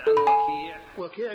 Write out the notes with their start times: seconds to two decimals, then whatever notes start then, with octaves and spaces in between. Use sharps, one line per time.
0.07 A4
0.17 B5
0.27 G#5